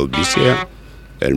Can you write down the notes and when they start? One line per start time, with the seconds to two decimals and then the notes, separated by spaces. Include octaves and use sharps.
0.14 G3
0.24 C4
0.34 F#3